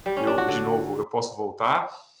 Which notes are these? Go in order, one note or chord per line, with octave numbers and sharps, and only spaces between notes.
G3
C#4
D4
F#4
D3